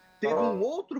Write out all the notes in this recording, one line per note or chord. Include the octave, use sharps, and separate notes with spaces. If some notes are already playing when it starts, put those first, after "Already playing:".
C#3
D#3
G2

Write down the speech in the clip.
teve um outro